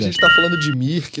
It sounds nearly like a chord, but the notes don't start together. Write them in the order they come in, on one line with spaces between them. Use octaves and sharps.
F#7 A#6 F6 F7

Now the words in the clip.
gente tá falando de Mirk